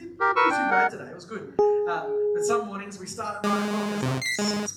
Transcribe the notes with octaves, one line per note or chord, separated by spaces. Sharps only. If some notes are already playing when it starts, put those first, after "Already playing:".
G4 A#4
A#4 B4 C#6 E6
D4 G5
A#4 F#5
G#4
G#3
C3
B6 C7
G#3